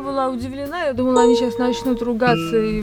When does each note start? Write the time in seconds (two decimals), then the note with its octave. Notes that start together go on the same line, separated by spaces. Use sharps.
1.16 A#4
2.27 E3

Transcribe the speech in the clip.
была удивлена, я думала, они сейчас начнут ругаться и